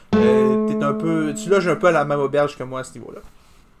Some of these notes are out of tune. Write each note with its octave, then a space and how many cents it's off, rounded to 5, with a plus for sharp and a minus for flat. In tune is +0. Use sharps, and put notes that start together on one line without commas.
A3 -35